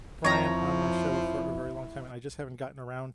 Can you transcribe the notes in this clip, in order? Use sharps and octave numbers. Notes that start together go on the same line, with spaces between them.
F2 F3 E4 C#5 A#5